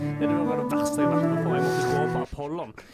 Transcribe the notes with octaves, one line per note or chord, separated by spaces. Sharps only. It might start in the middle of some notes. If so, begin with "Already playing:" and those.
Already playing: A2 D3
D4
B3
D4
B2 E3 D4
D4
E4
A4
B2 E3 F#4